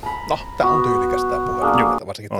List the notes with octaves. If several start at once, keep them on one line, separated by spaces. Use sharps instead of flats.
A#5 B5
B3 F#4
A#3 D4 G#4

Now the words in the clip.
no, tämä on tyylikäs tämä puhelin, Juu, mikä, varsinkin on.